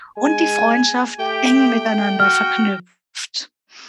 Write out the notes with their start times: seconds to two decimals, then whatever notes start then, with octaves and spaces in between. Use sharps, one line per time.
0.17 G#3 G#5
1.19 A3 G4 G5
2.20 F#4 F6